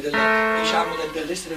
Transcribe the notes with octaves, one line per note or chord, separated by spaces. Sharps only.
A3 A#4 C5 C#6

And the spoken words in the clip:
del- diciamo, del- dell'essere